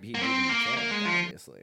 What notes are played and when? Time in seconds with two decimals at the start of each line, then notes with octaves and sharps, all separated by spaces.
0.15 A#3
0.21 C4
0.49 A#3
0.77 A#3
0.91 G#3
1.05 F3